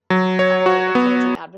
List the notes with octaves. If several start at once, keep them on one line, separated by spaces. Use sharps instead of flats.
F#3
C#5
F#4
B3